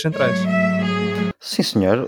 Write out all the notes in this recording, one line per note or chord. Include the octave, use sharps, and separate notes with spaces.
G#2 F#3 A3 C#5
E5
G#4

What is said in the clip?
centrais. Sim, senhor.